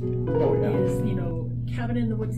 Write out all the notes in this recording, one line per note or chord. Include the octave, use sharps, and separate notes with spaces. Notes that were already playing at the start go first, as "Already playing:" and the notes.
Already playing: B2 F#3 G#4
C#3 E3 B4
A#4
G#4
A#4
C#3 F#3 B4